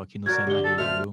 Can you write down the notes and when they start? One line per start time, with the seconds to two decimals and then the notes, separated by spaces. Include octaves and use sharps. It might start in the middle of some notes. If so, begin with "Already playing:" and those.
0.26 F#4 A#4 D5 F6 G#6
0.47 D3 G4 G7
0.64 A4 A6
0.78 A3 F#4 C5 E5 F5 F6